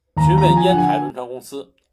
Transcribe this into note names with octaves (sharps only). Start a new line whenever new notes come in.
D#2 A#5
A#5
F3
G#5
D3 F#5
G#5